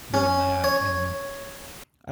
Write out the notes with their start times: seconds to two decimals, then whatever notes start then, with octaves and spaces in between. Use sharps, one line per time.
0.14 C#4
0.64 C#5